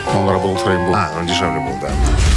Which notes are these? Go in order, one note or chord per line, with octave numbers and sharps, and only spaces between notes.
F#4 B4 C#5 F#5 G#5 A5
F4 C#5 G5 C6
A5 G#6
C4 F5 A#5 C#7